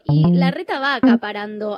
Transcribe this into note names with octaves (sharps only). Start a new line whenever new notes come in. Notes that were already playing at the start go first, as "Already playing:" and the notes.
D3
D#3
F3
C4
A#3